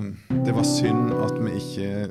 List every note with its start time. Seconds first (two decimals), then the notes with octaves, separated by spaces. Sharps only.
0.30 C3 E3 B3 C4
0.58 D4
0.84 F#4
1.11 C3 E3 B3 B4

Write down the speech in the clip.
det var synd at vi ikke